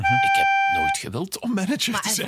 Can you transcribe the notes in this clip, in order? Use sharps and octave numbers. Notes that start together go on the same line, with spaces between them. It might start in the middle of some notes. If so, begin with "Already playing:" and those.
G5